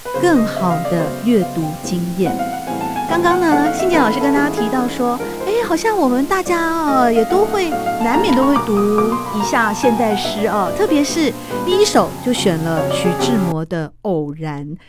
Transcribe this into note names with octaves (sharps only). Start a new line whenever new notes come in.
B4
C#3 F#3 B3 C5
D#5
C#3 F#3 B3 E5
F5
D5
C#3 F#3 B3 C5
C#3 F#3 B3 F5
G5
A2 E3 G3 C4
A2 E3 G3 C4 F#5
F5
F#5
A2 E3 G3 C4 G#5
A5
G#5
A2 E3 G3 C4 G5
F#5
G#2 E3 A3 C#4 F#5
F5
E5
G#2 E3 A3 C#4 B4
A4
G#2 E3 A3 C#4 G#4
G#4
G#2 E3 A3 C#4
G#2 F3 G#3 A#4
C5
G#2 F3 G#3
G#2 F3 G#3
G#2 F3 G#3 D5
A2 F#3 A3 D4 D#5
E5
F5
A2 F#3 A3 D4 F#5
F#5
A2 F#3 A3 D4 F5
F5
A5
A2 F#3 A3 D4 A#5
B5
C#6
B2 F#3 A#3 D6
D#6
B2 F#3 A#3 D6
C6
B5
B2 F#3 A#3 A#5
A5
B2 F#3 A#3 G#5
G5
F#5
A#2 G3 B3 D4 E5
D5
D#5
A#2 G3 B3 D4 D5
C5
A#2 G3 B3 D4
A#2 G3 B3 D4 B4
G#4
F2 C#3 F#3
F2 C#3 F#3
F2 C#3 F#3 C#5
D5
G#4
F2 C#3 F#3 G4